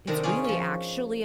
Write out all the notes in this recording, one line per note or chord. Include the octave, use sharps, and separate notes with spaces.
C3 D#3 D4 A4 A#5
C#4 D#4 F4 G#4 D5
F3 C#4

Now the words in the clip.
it's really actually